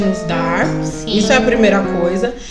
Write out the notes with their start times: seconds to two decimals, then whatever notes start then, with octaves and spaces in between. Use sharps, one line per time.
0.01 A3 D#5
0.32 C4
0.62 D#3
0.93 D#3
1.23 A3
1.54 C4
1.84 F#3 C#5